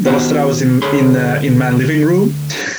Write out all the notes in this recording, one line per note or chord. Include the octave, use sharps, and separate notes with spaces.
D#3 B3 F#4 G4 C5
D2 D3 G#4 C#5 B5 C6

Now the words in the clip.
Dat was trouwens in, in, eh, in mijn living room,